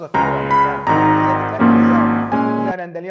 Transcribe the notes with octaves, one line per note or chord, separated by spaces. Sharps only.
C#2 C#3 G#3 A#5
B5
G#1 G#2 D#3 A#5
G#1 G#2 F3 A#3 C#4
A#2 G#3 C#4 G#5